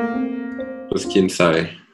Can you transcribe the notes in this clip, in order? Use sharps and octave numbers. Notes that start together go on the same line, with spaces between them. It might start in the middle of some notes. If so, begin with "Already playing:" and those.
Already playing: A3 A#3
C4
C5
F4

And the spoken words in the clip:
pues quién sabe.